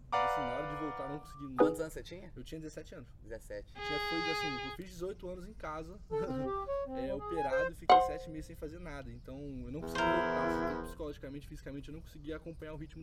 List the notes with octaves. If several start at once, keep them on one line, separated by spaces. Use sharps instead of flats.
B4 D5 F5 F#5 A#5 D6
D#4 G#4 B4 F#5 G#5 D#6
G#4
A4
C4
G4
C#5
C4
G3
G#4
G#5
C5
C5 F#5
E2
E4 A#4 C5